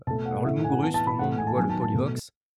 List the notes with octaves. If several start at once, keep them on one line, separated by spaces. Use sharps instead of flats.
B2 A3 A5
F#5
A2 E3 A3 E5
G#5
F#5
A2 E3 B3 A5
A5
B5
A2 E3 A3 F#5
G#5
A5
D#3 F#3 B3 G#5
A5
A5
B2 A3